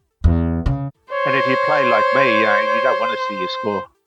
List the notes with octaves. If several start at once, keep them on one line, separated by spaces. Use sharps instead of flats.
E2
C#3
C5 C#5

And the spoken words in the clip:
And if you play like me, uh, you don't want to see your score.